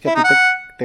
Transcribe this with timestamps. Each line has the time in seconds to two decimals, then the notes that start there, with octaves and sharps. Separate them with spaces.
0.07 E4
0.16 D#4
0.24 F#5